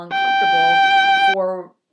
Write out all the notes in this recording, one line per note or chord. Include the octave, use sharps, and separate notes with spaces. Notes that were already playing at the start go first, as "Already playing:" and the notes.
G5